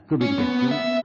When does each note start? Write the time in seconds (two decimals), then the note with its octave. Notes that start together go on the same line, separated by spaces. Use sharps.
0.21 C#4
0.39 B3
0.71 E5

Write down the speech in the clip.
communication